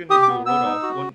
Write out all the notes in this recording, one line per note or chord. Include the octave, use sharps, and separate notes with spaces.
G4 D#6
D6
B3
B3 E6
D#4
F#4